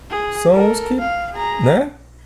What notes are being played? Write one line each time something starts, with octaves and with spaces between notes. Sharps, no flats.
G#4
A4 A#4
F5
G#4 A#5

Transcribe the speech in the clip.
São os que, né?